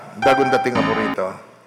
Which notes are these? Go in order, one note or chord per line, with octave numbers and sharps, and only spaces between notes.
G5
A1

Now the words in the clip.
bagong dating ako rito,